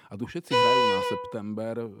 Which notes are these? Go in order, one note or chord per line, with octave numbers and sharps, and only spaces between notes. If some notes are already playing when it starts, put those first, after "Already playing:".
B4